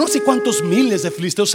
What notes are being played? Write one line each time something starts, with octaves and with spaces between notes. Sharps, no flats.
G#4